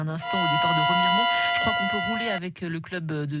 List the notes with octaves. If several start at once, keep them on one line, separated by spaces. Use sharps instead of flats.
F5 B5